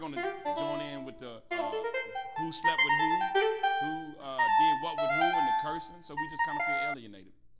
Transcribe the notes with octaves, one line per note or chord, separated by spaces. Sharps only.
F4
G4
D4
E4
F4
E4
D4
A4
A#4
C5
G5
A5
A#5
C6
A#5
A5
A5
G5
G4
A4
G5
A#5
A5
E5
F5
G5
A5
A#5
A#5
A5
F5